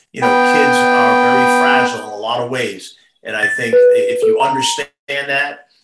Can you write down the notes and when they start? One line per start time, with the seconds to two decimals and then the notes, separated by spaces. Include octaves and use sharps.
0.22 B3 G5
3.43 A6
3.73 B4
4.22 A4
4.40 A#5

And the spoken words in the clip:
You know, kids are very fragile in a lot of ways. And I think if you understand that